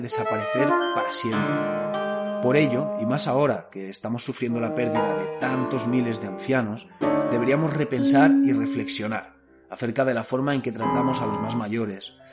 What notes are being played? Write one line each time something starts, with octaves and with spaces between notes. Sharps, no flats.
A4
E5
D#5
D4
F4
G6
C5
A#2 D3 D#3 G#3
G4
D#3
A#4 B4 D#5 G#5 A#5
G#2 F3 A3 D4
G3
D3 A3 D#4 C#5 D5
C#4
E1 C4 G#4 B5